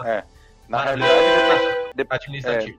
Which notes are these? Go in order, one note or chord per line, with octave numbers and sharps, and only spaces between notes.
E4 B4 C5 G5